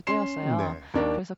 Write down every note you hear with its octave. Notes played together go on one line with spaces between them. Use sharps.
C#4 C6 C7 E7
D#2 D4 A#4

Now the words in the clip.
때였어요. 네. 그래서